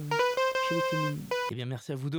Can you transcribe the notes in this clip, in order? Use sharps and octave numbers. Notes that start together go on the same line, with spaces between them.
A#4
B4
C5
C5
B4